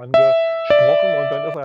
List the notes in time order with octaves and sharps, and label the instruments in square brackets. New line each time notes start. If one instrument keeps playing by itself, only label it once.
[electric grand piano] E5
D5